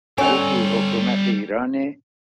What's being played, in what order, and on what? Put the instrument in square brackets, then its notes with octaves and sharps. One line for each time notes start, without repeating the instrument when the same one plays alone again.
[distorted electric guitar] G3 A#5 [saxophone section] C4 A4 [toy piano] C#4 G#5 [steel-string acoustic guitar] C#5